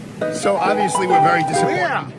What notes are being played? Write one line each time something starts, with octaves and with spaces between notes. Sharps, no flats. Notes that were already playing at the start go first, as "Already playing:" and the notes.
D#4 B4 D#5
F5
G#5
D#4 B4 G5
G#5
B5
D#4 G4 B4 G#5
G5
D#4 G4 B4 F5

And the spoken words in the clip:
So obviously, we're very disappointed.